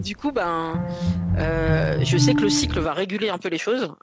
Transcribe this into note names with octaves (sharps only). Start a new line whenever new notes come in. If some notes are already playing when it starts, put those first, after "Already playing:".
F3
F#2
F#1
D#3
C3
D4
D1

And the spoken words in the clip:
du coup ben je sais que le cycle va réguler un peu les choses.